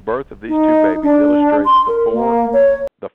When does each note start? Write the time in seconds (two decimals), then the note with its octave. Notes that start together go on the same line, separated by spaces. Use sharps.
0.48 D#4
1.03 D4
1.65 C6
1.88 A#4
2.13 A#3
2.53 C#5